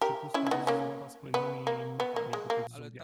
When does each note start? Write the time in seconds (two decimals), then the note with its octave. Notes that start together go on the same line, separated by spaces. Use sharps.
0.01 G4 A#4
0.34 C#4 E4
0.47 E4
0.51 B3 D#4
0.67 A#3 C#4
1.34 B3
1.67 A#3
2.00 B3
2.16 A#3
2.33 G#3
2.50 A#3